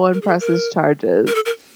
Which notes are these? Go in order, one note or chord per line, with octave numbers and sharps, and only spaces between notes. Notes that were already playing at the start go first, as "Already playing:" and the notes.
A#4
G#4
A4
A#4
A#4
A4
A#4